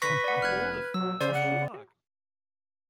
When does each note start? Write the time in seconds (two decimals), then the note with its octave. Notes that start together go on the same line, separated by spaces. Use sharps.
0.02 B4 C#6 A#6 B6
0.24 D5 F#5
0.42 F1 F6 F#6 G#6
0.94 F#3 E6
1.21 C#3 C5 D5
1.34 F#5